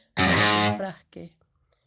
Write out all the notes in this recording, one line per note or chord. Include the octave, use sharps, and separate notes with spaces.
F#2
F2
G#2